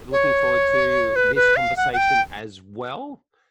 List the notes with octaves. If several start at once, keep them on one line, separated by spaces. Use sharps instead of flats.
C#5
B4
B4
F5
F#5
F#5
G5